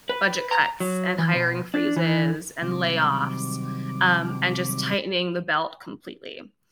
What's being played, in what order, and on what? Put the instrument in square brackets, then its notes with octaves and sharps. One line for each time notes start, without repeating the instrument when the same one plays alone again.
[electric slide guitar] B4
A#5
F#3
E3
B2
D4
E3
[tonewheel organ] C3 D#3 F#3 G3 C4 D6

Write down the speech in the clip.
budget cuts and hiring freezes and layoffs um, and just tightening the belt completely.